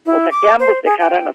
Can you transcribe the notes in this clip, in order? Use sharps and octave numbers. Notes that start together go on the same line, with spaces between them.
E4
D6
C5
G#4
G5